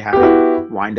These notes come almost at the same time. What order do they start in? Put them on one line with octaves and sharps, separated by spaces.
G4 B3 F#4 E4